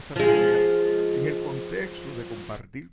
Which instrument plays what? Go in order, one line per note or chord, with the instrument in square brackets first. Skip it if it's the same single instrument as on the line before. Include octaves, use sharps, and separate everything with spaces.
[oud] F3 G#3